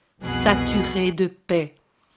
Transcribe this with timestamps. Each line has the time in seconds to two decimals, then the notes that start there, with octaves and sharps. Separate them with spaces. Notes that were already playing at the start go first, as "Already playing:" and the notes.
0.21 C2 F2 B2 G#4 F#6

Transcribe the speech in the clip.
saturé de paix.